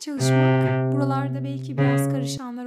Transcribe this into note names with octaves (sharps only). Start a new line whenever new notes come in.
C3
C#3